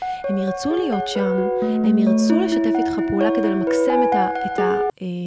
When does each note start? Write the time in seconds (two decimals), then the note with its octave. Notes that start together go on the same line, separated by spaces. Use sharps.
0.02 F#5
0.24 C#5
0.48 C#5
0.71 G#4
0.93 F#5
1.15 B4
1.38 F#4
1.62 A3
1.84 A3
2.07 C#5
2.30 E4
2.52 E4
2.75 F#5
2.99 E4
3.21 C#5
3.44 E4
3.67 B4
3.90 G#5
4.12 F#5
4.35 F#5
4.58 G#4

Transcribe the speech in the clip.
הם ירצו להיות שם, הם ירצו לשתף איתך פעולה כדי למקסם את,